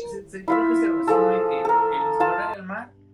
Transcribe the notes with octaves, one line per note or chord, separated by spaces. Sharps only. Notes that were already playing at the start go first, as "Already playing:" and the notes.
E4 F4 E5
F3 G#4 A4
A4 A#4
F4 A5